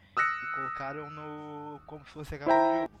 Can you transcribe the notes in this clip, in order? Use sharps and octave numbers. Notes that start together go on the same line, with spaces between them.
D#6 E6 F#6 A#6 C#7
E4 C5 E5 G5 A#5